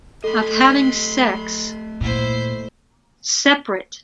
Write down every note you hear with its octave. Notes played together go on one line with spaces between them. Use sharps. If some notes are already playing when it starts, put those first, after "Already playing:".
A3 A4 D#5 B5 C6
A#2 E4 C5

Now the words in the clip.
of having sex separate